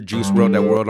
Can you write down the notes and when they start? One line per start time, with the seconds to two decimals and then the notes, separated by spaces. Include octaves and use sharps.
0.13 G2
0.36 A2
0.59 C3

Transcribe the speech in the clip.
Juice WRLD, that WRLD